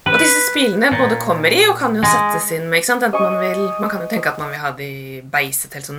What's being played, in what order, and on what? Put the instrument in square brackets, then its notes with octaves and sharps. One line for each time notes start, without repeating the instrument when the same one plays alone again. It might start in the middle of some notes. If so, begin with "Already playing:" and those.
[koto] B4
A#2
G#3
[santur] D#5 G#5 C#6